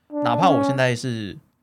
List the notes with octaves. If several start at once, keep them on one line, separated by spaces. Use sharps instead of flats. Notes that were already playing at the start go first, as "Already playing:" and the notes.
D4
C#4